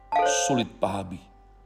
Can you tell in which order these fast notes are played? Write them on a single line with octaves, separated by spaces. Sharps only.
A5 F5 A4 C5 C#5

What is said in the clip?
sulit pahami.